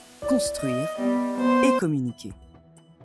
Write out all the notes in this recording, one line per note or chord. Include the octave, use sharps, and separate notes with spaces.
C#5 D5
D#5
G3 B3
B3 C5